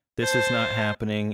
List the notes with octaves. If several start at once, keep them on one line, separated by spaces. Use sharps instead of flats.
C5 A5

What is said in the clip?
this is not happening